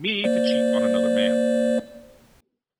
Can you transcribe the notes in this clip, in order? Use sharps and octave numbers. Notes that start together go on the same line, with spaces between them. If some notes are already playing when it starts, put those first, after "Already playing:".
A#3 C5 D5